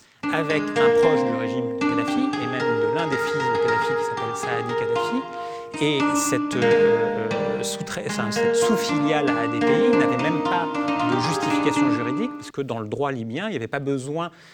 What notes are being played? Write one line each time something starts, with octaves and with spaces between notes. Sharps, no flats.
D4
G#3
A#3
C4
D4
G4
G#4
A#4
G#4
A#4
G#4
A#4
G#4
A#4
G#4
G4
G#4
A#4
F4
D#4
D4
G#3
A#3
G#3
G3
G#3
A#3
F4
D4
D4
A#3
C4
D4
D#4
F4
D4
D#4
F4
G4
G#4
D#4
D4
D4